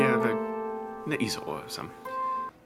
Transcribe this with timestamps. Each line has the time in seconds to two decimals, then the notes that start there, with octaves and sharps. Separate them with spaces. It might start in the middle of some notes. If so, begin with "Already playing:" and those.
Already playing: A3 A#3 C4 G4
0.20 A4
2.05 C5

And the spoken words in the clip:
yeah, the the either or some.